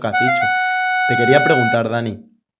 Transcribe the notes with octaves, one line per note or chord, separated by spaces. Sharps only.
F#5
F5
F#5